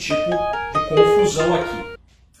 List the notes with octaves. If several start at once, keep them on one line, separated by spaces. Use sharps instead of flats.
D#5
G#5
A#4
D#5
G#4
D5
F4
A#4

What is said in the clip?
tipo de confusão aqui.